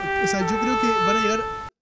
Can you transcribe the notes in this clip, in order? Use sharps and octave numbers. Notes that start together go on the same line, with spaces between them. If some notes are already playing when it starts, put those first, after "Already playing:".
Already playing: G4
A4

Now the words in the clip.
O sea, yo creo que van a llegar